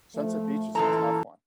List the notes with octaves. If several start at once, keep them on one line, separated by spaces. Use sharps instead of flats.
F3 A3
F#2 A#2 E3 A4 A#5